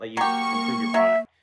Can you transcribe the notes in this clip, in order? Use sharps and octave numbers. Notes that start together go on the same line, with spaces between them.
F#3 A#3 G4 C#6
F#3 E5